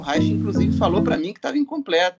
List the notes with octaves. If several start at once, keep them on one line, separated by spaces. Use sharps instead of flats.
G#2 F3 A#3 D#4
F2 D3 F3 A3 C4
E3 G#3 C4 E4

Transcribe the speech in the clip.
O Reich, inclusive, falou para mim que estava incompleto.